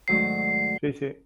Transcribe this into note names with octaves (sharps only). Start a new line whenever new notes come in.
G#2 D#3 F#3 A3 D4 C7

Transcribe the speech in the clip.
Sí, sí.